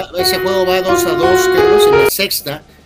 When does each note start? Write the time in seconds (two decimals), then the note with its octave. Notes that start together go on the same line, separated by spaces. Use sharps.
0.19 F#4
0.89 F4
1.23 F#4
1.58 G#4
1.93 A#4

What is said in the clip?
ese juego va 2 a 2, Carlos, en la sexta,